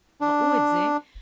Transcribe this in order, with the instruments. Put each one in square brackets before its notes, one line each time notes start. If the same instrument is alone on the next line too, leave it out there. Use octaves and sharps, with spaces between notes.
[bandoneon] D4